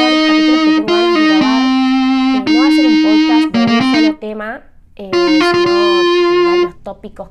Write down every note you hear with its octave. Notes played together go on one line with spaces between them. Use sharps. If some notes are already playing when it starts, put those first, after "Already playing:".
Already playing: D#4
F4
D#4
C4
D#4
A#3
A#3
C4
D#4
F4
D#4
F4
F4
F4